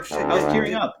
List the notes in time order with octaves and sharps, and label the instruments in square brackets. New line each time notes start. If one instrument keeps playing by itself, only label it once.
[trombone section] D2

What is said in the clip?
Oh, shit, I was yeah, tearing did- up.